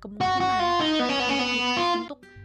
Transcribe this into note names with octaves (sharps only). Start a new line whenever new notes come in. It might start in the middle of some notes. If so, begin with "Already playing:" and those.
F#4
F#4
F4
D#4
B3
C#4
B3
C#4
B3
F4